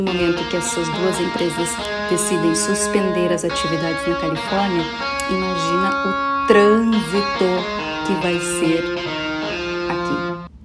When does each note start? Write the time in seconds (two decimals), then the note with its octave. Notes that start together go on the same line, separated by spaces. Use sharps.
0.08 F3
0.37 A#3
0.66 A#3
0.94 G#3
1.15 A#3
1.37 A#3
1.58 A#3
1.79 G#3
3.51 C#4
4.36 A#3
4.48 G#3
4.57 A#3
4.79 A#3
5.00 C#4
6.93 A#3
7.14 C#4
7.36 A#3
7.58 G#3
7.79 D#3
8.22 F3
8.64 F3
8.97 F3
9.07 D#3
9.42 G#3
9.50 F3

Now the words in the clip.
momento que essas duas empresas decidem suspender as atividades na Califórnia, imagina o trânsito que vai ser aqui